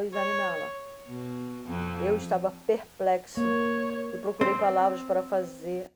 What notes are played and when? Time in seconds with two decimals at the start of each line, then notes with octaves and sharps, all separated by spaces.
0.13 C#5
1.08 B2
1.66 F2
3.37 A#3 C#5
4.41 C4